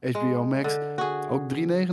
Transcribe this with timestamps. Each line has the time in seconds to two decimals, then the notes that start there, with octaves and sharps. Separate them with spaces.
0.15 G#3
0.64 D3
0.98 F#4 G#4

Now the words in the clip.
HBO Max, ook 3,99